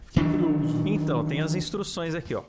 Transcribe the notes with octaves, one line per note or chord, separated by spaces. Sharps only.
D#3 E3 F#3 D4